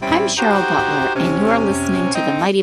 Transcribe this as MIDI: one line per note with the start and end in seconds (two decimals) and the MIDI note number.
0.01 0.30 55
0.01 0.30 60
0.01 0.30 61
0.01 0.30 64
0.38 1.11 63
0.38 1.11 66
0.38 1.11 67
0.38 1.11 72
1.15 2.14 48
1.15 2.14 61
2.14 2.44 60
2.14 2.44 63